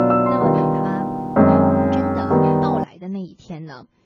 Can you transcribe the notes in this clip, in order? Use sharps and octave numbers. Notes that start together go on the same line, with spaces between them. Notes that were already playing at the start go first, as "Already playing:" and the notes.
Already playing: B2 F#3 B3 D4 F4 E6
E6
C6
D#3 G3 B3 D4 F4
F#2 D#3 G#3 C4
D#3 G3 B3